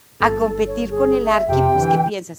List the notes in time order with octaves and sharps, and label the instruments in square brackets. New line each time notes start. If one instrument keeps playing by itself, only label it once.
[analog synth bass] G1 [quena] A4
[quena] C#5
G#4
E5
[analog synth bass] F2 [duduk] C3 [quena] G5
[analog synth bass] D3 [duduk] E3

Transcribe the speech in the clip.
a competir con el Arqui, pues ¿qué piensas?